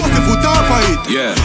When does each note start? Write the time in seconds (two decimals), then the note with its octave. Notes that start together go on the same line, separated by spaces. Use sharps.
0.12 A1 B3 C#4 E5 D6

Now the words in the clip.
Put the foot off of it. Yeah.